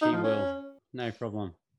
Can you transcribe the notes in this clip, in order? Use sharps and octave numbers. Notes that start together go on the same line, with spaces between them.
D#4
F3
C#4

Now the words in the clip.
He will, no problem.